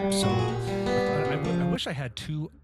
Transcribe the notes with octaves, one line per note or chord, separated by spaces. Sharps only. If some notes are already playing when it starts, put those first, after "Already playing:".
Already playing: G3
A#3
F#4
A#2
G#4
A#2 G4
G3
B3
A#2
C#3
F3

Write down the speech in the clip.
So I, I, w- I wish I had two.